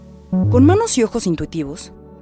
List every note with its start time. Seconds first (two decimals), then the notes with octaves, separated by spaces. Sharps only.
0.32 F#3
0.43 G#2
0.54 G2